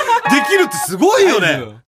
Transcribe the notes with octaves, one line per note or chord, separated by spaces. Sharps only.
D5 G#5 A#5 C#6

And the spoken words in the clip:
できるってすごいよね。